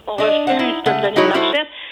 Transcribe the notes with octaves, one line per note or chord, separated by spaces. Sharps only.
D4 D#5
A3 C5 F#5
D#4 E4
C#3 A3 F#5
F#3 D#4 E4 F#4 G4 C#5
G3 E4 F#4 A4 C5